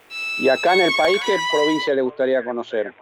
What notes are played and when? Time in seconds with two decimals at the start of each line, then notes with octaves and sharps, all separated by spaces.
0.12 E6
0.67 C#6
1.23 B5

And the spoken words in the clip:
¿Y acá en el país qué provincia le gustaría conocer?